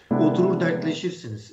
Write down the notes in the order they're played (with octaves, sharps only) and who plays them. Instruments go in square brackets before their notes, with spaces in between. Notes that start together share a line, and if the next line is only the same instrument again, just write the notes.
[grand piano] C3 G#3 A3 B3 D4 E4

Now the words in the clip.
Oturur dertleşirsiniz.